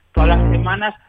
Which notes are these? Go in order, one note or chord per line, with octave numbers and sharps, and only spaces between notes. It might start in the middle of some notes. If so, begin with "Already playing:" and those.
A#1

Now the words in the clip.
todas las semanas